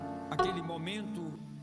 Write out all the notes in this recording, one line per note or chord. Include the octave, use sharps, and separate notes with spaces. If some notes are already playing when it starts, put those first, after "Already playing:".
Already playing: F#2 F3 A3 D4 F4
F#4